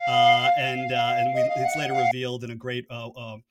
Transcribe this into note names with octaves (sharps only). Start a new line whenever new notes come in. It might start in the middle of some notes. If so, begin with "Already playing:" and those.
Already playing: F5
F5
D#5
F5
F#5
F5